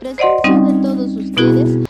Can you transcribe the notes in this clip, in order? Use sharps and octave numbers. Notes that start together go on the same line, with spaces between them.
C5 D5 D#5 F#5 C6
G3 C4 C#4 D#4
B2 B3 E4 F#4 G#4